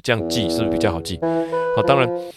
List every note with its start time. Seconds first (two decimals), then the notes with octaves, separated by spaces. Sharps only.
0.19 E2
1.22 E3
1.53 B4
1.84 F3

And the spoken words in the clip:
这样记是不是比较好记？好，当然。